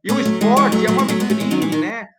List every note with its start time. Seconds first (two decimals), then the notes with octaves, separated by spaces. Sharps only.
0.09 A3 C#4
0.25 F#3 A3
0.41 E3 G#3
0.57 E3 G#3
0.72 F#3 A3
0.87 F#3 A3
0.98 E3 G#3
1.08 F#3 A3
1.20 G#3 B3
1.30 A3 C#4
1.40 E3 G#3
1.51 D#3 F#3
1.62 E3
1.72 D#3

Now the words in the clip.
E o esporte é uma vitrine, né?